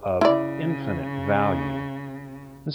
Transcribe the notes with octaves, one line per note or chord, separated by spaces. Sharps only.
C#3 E4 D5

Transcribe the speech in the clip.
of infinite value. And